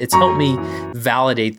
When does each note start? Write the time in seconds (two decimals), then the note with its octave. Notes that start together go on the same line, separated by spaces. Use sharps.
0.12 F#2 A#5 C#6
0.58 E3